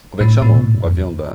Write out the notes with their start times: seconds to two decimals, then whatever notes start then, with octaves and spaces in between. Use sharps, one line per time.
0.21 A2
0.42 A2
0.56 B2
0.64 A2
0.75 G2
0.86 F2
0.97 E2